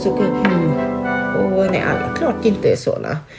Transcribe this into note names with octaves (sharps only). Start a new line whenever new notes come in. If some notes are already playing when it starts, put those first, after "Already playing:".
Already playing: D2 C3 F#3 B3
A4 C5
E2 C3 G3 B3 A4 C5
C5 E5
D5 F#5
E2 D3 G3 C5 E5
D5 F#5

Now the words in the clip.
Så, Och nej, alla klart inte är sådana.